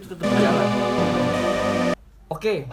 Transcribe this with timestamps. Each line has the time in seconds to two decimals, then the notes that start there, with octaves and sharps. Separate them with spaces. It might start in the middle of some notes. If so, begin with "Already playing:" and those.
0.23 B2 G#3 B3 D5
0.98 G2 F3 B3
1.34 D#5